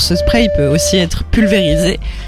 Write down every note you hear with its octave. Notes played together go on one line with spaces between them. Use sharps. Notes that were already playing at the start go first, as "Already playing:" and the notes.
D5
D5